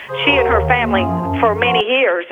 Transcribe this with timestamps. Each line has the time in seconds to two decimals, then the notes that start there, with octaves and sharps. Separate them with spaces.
0.08 C#3 G#4 C5
0.24 D#2 F#4 A#4
0.42 D#2
0.58 D#3
0.75 D#2
0.90 F#2 F4 G#4
1.07 F3
1.24 F#2
1.40 F#2
1.56 F3 F#4 A#4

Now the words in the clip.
she and her family for many years.